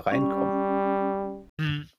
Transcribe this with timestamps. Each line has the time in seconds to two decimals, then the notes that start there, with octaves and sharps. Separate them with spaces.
0.12 G3 C#4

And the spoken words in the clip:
reinkommen. Mhm.